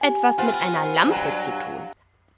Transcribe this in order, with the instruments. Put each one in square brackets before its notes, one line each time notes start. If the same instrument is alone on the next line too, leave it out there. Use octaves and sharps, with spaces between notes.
[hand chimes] G4 G#5
[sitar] B3 C4 F4
G2 F#3